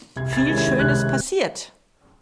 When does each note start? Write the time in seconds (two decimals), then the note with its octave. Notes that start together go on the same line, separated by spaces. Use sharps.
0.16 C3 G#6
0.33 A6
0.37 G#6
0.48 D#3 G#3 C#4 E4
0.58 G#6
0.79 C3 F#6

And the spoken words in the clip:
viel Schönes passiert.